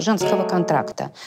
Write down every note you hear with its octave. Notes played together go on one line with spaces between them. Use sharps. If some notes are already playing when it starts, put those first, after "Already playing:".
F#3 G#3 A3